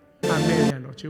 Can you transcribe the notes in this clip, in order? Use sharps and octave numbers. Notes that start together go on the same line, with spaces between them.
F2 D3 F3 A3 A5